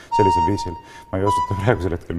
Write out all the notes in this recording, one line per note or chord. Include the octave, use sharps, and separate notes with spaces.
A#5
B5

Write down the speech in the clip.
sellisel viisil. ma ei osuta praegusel hetkel